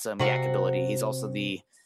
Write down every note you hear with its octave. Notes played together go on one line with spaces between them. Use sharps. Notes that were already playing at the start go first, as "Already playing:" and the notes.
C3 F#4 F5